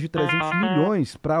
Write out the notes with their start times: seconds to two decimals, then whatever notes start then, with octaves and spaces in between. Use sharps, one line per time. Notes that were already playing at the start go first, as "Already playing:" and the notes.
0.18 F3
0.29 F4
0.40 D#3
0.52 F4
0.63 F#3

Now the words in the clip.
de 300 milhões para